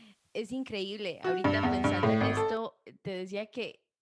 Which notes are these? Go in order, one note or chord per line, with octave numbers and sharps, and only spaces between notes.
F#4
G2
E2
G2
A2
G#1
A4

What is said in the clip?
es increíble. Ahorita pensando en esto, te decía que